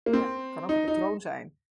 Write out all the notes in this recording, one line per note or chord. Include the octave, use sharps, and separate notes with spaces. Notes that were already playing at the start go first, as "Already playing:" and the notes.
A#3
C4
D#4
D#4